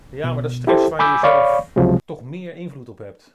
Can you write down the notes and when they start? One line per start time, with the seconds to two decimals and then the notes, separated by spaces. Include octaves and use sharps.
0.24 B2
0.67 E4 G4 A4 C5
0.99 G#5 B5 D6 E6 G6
1.23 C#5 D5 F5 B5 C#6
1.76 C#2 C3 F3 F#3 G#3